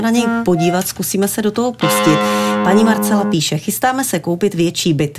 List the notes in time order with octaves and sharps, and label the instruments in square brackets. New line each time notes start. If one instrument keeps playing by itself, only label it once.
[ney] A#3
F5
[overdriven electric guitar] G#3 C5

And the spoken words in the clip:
na něj podívat, zkusíme se do toho pustit. Paní Marcela píše, chystáme se koupit větší byt.